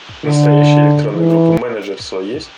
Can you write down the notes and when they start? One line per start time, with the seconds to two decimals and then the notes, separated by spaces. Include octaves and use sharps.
0.25 D3
1.13 E3